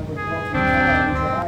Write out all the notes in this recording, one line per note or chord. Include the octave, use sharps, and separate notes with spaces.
G#4
D1 D#2 G3 C4 D4
C4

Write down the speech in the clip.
it would walk in the tower and dry